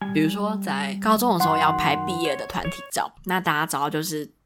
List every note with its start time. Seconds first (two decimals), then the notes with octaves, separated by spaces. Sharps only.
0.01 G3 G#5
1.40 F#2 D#3 F#5 C6
2.25 C#5
2.65 C#5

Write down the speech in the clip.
比如说在高中的时候要拍毕业的团体照，那大家找到就是。